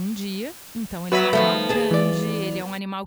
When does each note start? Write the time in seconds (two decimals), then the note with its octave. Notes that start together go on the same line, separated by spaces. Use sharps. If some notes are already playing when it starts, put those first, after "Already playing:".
1.12 F#3 B3 F#4 B4 E5 B5
1.33 D#3 F3 A3 B3
1.69 D#2 G#4 A5
1.91 E3 D5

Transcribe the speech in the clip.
um dia, então ele é um animal grande, ele é um animal